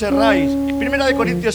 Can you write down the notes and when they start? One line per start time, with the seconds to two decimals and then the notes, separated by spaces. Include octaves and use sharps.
0.09 C#4
1.08 C#4
1.24 F3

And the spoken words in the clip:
erráis. Primera de Corintios